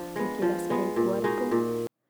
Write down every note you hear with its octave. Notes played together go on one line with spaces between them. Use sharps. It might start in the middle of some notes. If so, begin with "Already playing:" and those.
Already playing: F3 D4 F4
G#3 B3
F3
G#3 B3
A#2
G#3 D#4 F#4
A#2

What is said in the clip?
que quiera hacer el cuerpo